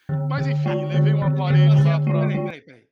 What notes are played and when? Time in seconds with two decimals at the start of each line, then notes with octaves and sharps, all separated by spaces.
0.09 D3
0.38 D3
0.66 G#3
0.94 D3
1.22 D3
1.50 D3
1.78 D3
2.07 G#3
2.34 G#3